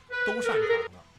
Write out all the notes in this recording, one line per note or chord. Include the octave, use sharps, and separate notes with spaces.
B4
A#4
A4
G#4
A#4